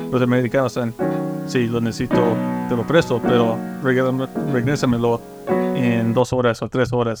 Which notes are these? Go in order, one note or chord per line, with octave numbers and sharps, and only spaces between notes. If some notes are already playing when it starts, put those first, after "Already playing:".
Already playing: E3 G#3 B3
D#3 F#3 C#4 F#4
B2 F#3 B3 D#4
F#3 A#3 D#4 F#4
C#2 C#3 F#3 A#3 D#4
F#3 B3 F#4 C#5